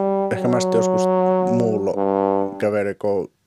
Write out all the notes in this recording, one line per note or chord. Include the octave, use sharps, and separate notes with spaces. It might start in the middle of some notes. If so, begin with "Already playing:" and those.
Already playing: G3
F#3
G2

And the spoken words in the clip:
Ehkä mä sitten joskus muulla kävelen, kun